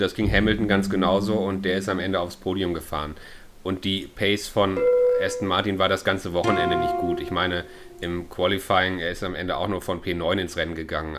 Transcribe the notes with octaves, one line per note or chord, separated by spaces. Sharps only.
F#2 G3
B4
F4 F#4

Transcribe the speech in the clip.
Das ging Hamilton ganz genauso und der ist am Ende aufs Podium gefahren. Und die Pace von Aston Martin war das ganze Wochenende nicht gut. Ich meine, im Qualifying, er ist am Ende auch nur von P9 ins Rennen gegangen.